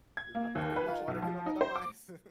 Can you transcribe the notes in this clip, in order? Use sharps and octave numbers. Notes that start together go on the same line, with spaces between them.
G#6
A#3
D#2
B4
F4
B1
F3
D#4
C5
D6